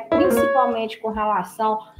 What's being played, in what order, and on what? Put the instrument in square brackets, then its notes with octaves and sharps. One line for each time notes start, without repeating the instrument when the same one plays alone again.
[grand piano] E4
C#5
C4
A#3
C#5